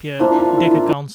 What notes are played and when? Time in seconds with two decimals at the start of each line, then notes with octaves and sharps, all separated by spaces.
0.19 F3 A#3 D4 E4 F4
0.39 E4
0.57 E4
0.75 E4